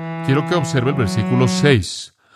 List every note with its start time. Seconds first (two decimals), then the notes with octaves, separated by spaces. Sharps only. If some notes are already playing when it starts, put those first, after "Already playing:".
Already playing: E3
0.86 F#3